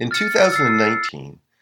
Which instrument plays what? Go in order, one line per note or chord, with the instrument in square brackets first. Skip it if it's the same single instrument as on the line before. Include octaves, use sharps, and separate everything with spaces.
[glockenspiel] F6 A6 C#7
E6 A6 C7